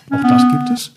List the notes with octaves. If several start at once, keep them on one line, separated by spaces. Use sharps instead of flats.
C#4
B3